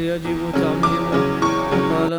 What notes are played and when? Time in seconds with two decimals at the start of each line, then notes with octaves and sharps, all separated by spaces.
0.25 E2
0.53 C#3 F#3 C#4
0.83 E2 D6
1.12 C#3 F#3 C#4
1.42 E2 C#6
1.71 C#3 F#3 C#4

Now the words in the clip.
يجب تعميمه؟ فقال